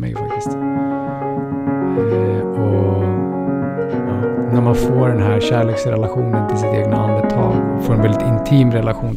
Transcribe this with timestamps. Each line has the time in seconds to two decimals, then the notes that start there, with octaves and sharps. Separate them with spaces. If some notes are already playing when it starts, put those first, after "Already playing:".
0.16 G#4
0.30 G#4
0.46 C#3
0.61 C#4
0.76 C#3
0.91 C#4
1.07 C#3
1.22 G#4
1.37 C#3
1.51 C#3
1.67 C#3
1.81 F#3
1.97 A#3
2.11 F#3
2.27 A#3
2.42 F#3
2.56 C#4
2.72 F#3
2.87 F#3
3.01 F#3
3.17 C#3
3.32 C#4
3.47 C#3
3.62 C#3
3.77 A#4
3.92 B2
4.07 B2
4.22 A#4
4.37 B2
4.52 B2
4.68 A#3
4.83 B2
4.98 D#4
5.13 A#3
5.28 A#3
5.43 D#4
5.58 C#5
5.73 C#5
5.87 C#5
6.03 F#4
6.18 F#4
6.33 G#3
6.48 F#4
6.63 C#5
6.78 C#5
6.93 G#3
7.08 C#5
7.24 G#3
7.38 F#3
7.54 C#3
7.68 F#3
7.84 B3
7.99 E4
8.14 E4